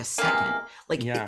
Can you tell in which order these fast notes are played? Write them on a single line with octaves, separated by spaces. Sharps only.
A#3 E3 C3 G#3